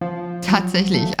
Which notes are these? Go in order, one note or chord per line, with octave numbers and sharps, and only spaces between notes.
F3
F#3
A3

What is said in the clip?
tatsächlich